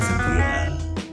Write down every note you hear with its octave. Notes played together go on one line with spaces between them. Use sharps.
A#3
B3
C#4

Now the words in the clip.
sekian